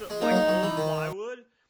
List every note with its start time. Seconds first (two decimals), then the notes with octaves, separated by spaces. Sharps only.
0.10 G#3
0.21 A#3 D#4
0.31 F#3
0.35 G#3
0.48 F#3
0.63 E3
0.77 D#3